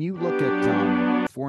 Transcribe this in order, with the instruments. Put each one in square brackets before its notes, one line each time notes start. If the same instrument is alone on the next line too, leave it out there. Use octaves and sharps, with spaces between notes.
[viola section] F#3 B3 D4 G4